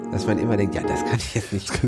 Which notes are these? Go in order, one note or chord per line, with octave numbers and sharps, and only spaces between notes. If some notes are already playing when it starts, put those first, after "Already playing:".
Already playing: A#2 F#3 A#3 D#4 G#4
A#2 F#3 A#3 D#4
B2 A#3 D#4 G#4